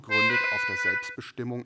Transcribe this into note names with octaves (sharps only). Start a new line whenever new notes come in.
C5
B4